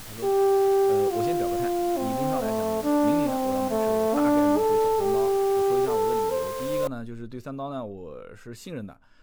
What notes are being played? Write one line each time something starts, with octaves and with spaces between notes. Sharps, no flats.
G4
F4
C4
A3
D4
C4
A3
D4
A4
G4
A4
C5